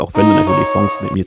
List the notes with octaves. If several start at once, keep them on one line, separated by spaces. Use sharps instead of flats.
D#4
C#5